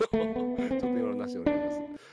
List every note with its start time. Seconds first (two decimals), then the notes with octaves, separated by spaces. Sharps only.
0.13 A3
0.36 B3
0.58 B3
0.71 C4
0.83 B3
1.46 D4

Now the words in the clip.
ちょっと今のなしでお願いします。